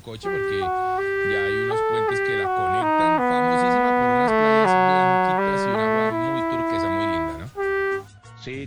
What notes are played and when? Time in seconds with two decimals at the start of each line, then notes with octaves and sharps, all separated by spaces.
0.25 G4
0.62 F#4
0.98 G4
1.71 A4
2.08 G4
2.45 F#4
2.82 D#4
3.18 B3
4.28 A3
4.65 F#3
5.38 G3
5.75 A3
6.11 E4
7.58 G4